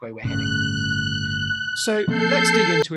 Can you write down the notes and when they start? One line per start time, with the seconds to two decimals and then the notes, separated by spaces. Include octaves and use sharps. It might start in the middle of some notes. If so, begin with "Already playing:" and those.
0.24 G1 A2 C#3 F#6
2.08 F3 A#3 C4 A4 G6 C7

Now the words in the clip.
way we're heading. So let's dig into